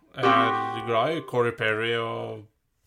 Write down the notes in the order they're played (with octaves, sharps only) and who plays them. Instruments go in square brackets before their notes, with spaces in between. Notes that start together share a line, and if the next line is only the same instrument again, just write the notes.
[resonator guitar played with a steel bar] C4 F#4 G4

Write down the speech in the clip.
jeg er glad i Corey Perry og